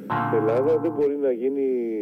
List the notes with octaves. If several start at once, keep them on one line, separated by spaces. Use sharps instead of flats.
A#2 D3 A3 A#3